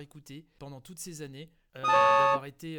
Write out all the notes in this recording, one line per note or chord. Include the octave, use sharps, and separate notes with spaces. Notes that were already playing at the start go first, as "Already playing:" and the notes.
C#5 A5 D#6